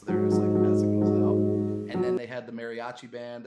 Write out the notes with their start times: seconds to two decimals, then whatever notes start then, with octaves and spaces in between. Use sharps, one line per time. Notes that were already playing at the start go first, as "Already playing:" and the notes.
0.08 G#2 F#3
0.32 F#3
0.55 F#3
1.01 F#3
1.94 F#3